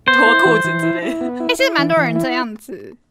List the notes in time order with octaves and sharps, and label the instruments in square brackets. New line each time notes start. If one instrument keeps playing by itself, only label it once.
[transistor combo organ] B3 [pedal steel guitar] C5
[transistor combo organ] E4
E3
E3
E4
E4
B3
E4
E4
E3
E3
E4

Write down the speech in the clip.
脱裤子之类的。哎、欸，其实蛮多人这样子。